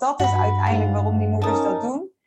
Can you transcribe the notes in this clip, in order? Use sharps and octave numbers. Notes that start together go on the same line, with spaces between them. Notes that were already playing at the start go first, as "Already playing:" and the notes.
G2 F#4 B4
G#2 F4 F#5
C#4 D#4 A#4 A5 D#6